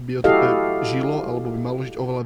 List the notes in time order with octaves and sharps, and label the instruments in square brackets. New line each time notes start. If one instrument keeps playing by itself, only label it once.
[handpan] E4 F#4 G4 A4 D#5 F5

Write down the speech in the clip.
biotope žilo, alebo by malo žiť oveľa